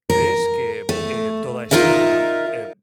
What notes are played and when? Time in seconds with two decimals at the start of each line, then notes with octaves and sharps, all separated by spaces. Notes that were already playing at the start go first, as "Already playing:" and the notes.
0.10 A#4
0.89 A3
1.71 D#4 F4 A#4 D#5 E5